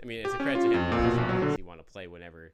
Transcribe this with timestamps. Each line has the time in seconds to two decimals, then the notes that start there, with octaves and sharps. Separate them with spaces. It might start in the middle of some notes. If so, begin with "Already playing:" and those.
0.25 G4
0.40 C#4
0.55 F4
0.74 F2
0.92 A#2
1.05 B2
1.18 A#1
1.29 F#3
1.42 D3